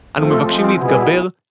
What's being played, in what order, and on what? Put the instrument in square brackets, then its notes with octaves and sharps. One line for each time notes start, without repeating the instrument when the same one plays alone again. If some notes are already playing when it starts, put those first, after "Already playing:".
[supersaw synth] F3 A3 C4 F4 A4
F3 G#3 C4
B2 G3 B3 E4 G#4